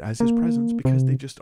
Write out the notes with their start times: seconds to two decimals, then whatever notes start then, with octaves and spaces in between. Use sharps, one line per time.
0.20 A#3
0.85 C3